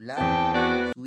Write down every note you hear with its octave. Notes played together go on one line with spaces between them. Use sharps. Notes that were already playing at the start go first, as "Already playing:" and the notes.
E2 C4 G5 A5
B3 F#4 D5